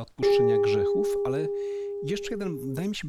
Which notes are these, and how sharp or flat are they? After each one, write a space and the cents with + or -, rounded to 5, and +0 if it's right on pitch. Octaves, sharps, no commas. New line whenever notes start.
G#4 -45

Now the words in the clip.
odpuszczenia grzechów, ale jeszcze jeden, wydaje mi się,